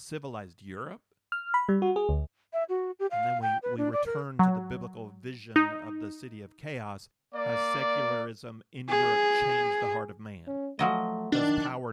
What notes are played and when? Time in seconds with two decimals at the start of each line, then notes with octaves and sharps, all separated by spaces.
1.32 F6
1.54 B5
1.69 G3
1.82 F#4
1.96 G#4
2.09 D2
2.53 E5
2.69 F#4
2.99 G4
3.11 F5
3.42 G5
3.63 B4
3.78 D4
3.93 D5
4.06 A#4
4.39 F#3
5.56 D#4
7.34 A#3 D5
8.89 G#4
10.47 C#4
10.79 F3 F#3 A3 D#5
11.32 D#3 D4